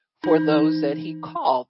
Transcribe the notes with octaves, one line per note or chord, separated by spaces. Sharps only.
E3 D#4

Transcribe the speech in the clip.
for those that he called.